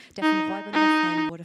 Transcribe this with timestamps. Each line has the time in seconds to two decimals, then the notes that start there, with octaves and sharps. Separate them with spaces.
0.22 D#4
0.74 D#4